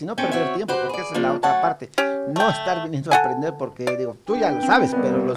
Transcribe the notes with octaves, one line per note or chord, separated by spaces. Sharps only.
C4 C#4 A4 G5
C4 F#4 C#5 E5
F#4 G4 B4 C5
G#4 D5
F3 A#3 D4
F#2 A3 C#5 F#5 A5
C#4 G4
A3 G5
A4 F#5 G#5
D5
D4 B4 G5
C4
C#2 G3 B3 A#4 D5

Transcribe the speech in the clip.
y no perder tiempo, porque esa es la otra parte. No estar viniendo a aprender, porque digo, tú ya lo sabes, pero los